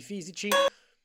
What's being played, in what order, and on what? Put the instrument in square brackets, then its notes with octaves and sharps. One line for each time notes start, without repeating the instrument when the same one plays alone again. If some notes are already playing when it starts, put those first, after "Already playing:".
[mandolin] C#5